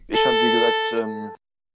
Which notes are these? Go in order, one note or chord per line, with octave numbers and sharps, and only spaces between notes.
A4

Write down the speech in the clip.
Ich fand, wie gesagt, ähm,